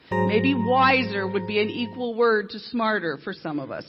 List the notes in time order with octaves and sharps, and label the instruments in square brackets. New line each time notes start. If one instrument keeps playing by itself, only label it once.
[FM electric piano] G#2 F#3 G#4 C5 A#5 A#6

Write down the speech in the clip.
Maybe wiser would be an equal word to smarter for some of us.